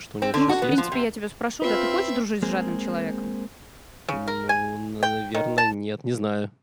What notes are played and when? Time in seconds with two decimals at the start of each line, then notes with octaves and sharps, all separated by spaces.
0.22 C4
0.34 D3
0.49 F#4
0.62 B3
0.78 F3
0.92 C3
1.62 C4 F4 B4 E5
2.42 G#3 A#3 C4 G#4
4.09 C#3
4.28 A#4
4.49 G#5
5.03 G5
5.35 D#3
5.58 A5